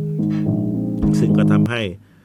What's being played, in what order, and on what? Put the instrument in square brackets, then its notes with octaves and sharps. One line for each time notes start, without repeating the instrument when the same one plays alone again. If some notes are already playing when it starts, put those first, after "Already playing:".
Already playing: [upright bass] D#3 [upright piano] G#3
[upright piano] G#2
A#1
C4
[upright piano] G#2 [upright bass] D#3
[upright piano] G#2